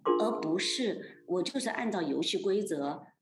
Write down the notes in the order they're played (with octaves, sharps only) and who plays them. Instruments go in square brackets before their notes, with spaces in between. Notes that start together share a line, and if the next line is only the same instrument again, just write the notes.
[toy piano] D4 F4 G#4 A#4 C6 D6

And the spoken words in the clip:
而不是我就是按照游戏规则。